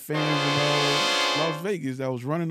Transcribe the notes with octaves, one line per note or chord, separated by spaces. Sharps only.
B3 C#4 D4 F4 G#4 C5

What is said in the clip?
fans in uh Las Vegas that was running